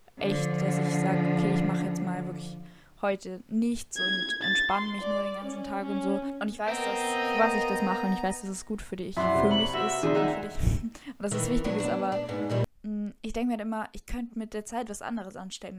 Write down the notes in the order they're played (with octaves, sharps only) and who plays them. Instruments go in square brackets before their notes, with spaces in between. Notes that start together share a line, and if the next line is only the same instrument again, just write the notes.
[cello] D3 F3
[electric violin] G#6
A6
C6
D5
C#4
C#4
[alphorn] A#3 [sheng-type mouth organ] B3 A#5 [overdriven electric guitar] C5 G5 [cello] D#5
[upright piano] F#2 [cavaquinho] E4 D5 F#5 [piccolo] C6
[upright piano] C3
[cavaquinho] C#5 B5 [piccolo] F#7
[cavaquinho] F#4 A#4 C5 [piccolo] E5
[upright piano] D#3 D5 [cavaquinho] G#4 C6
[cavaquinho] D#4 F#5 G#5
[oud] D#3 E3
F#3 B3 D4
B3 D4
D4
G#2 B3
A#2 D#3 G3